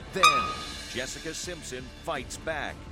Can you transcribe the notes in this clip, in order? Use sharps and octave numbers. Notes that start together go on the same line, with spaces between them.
D6 D#6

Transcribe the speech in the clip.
Then, Jessica Simpson fights back.